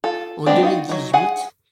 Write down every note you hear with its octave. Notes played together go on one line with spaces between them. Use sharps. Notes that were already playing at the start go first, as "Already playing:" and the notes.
F4 A4
G3 G#3 B3 C4 D4
D#4 F4 F#4
F#3 D#4
G#4 F#5 G#5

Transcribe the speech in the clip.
En 2018,